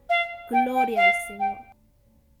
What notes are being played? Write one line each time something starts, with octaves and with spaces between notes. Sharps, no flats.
F5
G5
G5
F5
G5